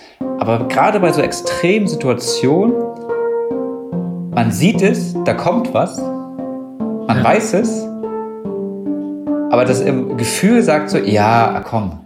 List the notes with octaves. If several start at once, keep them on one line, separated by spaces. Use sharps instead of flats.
C4
C4
F4
C5
A#3
A#4
A#3
A#4
C4
F3
F3
F3
F4
C4
C4
C4
A3
A3
A3
A4
G3
D4
D4
G3
A4
G3
G3
G3